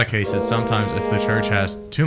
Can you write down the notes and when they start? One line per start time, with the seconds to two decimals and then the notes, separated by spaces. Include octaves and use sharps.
0.24 A2 A#3 G4 B4 D5
0.94 G#3